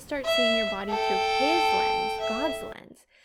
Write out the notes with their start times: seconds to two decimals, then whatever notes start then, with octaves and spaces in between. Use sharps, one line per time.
0.25 E5
0.90 A4 G5
2.20 E5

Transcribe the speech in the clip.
start seeing your body through His lens, God's lens,